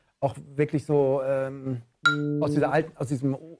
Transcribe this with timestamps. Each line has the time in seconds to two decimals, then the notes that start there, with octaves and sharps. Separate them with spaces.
2.06 D3 F6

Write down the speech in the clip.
auch wirklich so ähm, aus dieser alten, aus diesem